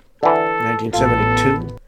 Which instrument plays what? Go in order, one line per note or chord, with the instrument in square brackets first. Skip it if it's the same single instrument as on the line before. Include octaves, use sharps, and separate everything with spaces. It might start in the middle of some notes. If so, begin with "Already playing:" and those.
[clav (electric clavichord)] D3 E3 [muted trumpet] A4
[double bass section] A1 B3 [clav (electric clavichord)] F4 [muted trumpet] A4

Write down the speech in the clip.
1972,